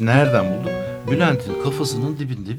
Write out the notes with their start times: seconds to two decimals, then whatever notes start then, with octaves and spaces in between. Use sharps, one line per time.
0.25 B2 D5
0.46 F#3
0.66 B2 C#5
0.87 B2
1.08 G3 B4
1.29 A#3
1.49 A#3 G4
1.70 D3
1.90 D3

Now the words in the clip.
Nereden bulduk? Bülent'in kafasının dibinde